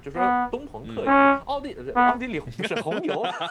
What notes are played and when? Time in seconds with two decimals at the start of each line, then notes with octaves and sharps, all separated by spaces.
0.17 B3
1.06 C#4
1.96 B3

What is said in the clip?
就说东鹏特饮，奥地奥地利红是红牛，